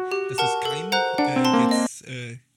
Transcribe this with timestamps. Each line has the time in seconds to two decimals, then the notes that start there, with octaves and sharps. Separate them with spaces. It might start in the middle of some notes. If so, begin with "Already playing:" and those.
Already playing: F#4
0.12 G4
0.38 A#4 F#5 A5
0.65 A4
0.92 C5 F#5 A#5 F#6
1.18 D4 F#5
1.36 C4
1.45 A5 C6
1.53 A#3
1.71 D#5